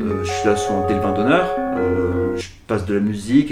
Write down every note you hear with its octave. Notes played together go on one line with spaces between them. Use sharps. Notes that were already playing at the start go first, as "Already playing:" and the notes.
G#4
C#5 F#5
G#4
C#5 F#5
G#4
C#5 F#5
G#4
C#5 F#5
C4
F4 A#4
C4
F4 A#4